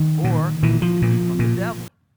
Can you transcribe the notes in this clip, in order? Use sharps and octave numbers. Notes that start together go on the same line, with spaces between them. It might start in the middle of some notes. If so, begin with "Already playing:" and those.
Already playing: D#3
A#2
A#2 E3
F3
A#2
A#2